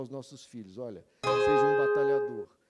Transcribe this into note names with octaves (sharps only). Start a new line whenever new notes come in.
G#4 C5